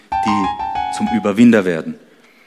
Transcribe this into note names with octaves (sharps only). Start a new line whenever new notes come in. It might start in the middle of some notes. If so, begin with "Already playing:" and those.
G5 A5
A#5 C6
G#5 A#5
G5 A5
F#5 G#5
F#5 G#5